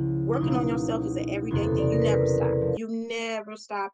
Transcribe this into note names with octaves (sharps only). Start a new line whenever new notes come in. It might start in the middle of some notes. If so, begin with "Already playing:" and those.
Already playing: C#2 C#3 F3 E4
D#4
C#2 B2 F#3 A#3 E4
F#1 E2 C3 E4
A4
D5
A#4
B4
A#4
F3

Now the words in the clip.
working on yourself is an everyday thing. You never stop. You never stop.